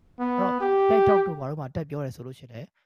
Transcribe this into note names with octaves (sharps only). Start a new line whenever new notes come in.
B3
G4